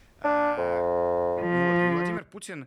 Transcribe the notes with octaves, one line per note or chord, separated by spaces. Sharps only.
D4
F2
F3